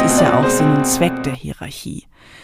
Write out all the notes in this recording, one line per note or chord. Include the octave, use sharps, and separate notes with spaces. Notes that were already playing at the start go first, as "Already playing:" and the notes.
Already playing: D2 C4 D#5
B2
D5
B2
G#3 C5
C4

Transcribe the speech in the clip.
ist ja auch Sinn und Zweck der Hierarchie,